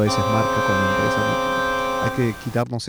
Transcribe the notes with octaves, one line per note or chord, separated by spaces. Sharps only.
C#3 C4 G5 D6 G6